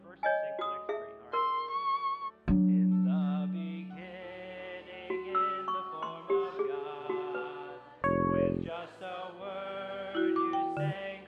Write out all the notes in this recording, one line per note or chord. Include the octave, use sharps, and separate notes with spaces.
C#5 D#5 G#5
F#4 D#6
G#4 E5
A#4 C6
C#6
F#3 D4
F#4
E6
C#6
C6
G4
G#4
F#4
B4
F1 C#5
E4 F#4
D6
G5
D3